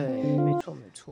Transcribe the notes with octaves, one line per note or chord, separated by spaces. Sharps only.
C4
D3
F4